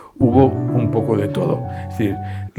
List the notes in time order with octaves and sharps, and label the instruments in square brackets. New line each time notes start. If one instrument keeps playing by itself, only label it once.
[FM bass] A2 [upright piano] D4
[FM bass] F#2 [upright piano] E4
[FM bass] A2 [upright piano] F#4
[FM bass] B2 [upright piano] D4
[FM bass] D3 [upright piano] E4
[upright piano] D5
[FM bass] C#3 [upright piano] C#5
[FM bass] D3 [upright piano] C#5
[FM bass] C#3 [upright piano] A5
[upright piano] G5
[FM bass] B2
[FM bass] F#2 [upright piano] F#5
[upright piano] F#5
[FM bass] G2 [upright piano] F#5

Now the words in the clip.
hubo un poco de todo. Decir,